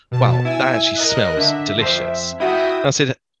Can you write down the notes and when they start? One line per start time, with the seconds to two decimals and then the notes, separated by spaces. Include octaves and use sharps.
0.11 B2 A5
0.45 E4 G#5 E6
0.95 A#4 D#5 F#6
1.37 D3 E5
1.78 F2 C5
2.40 E4 F#4 E5 G5 D#6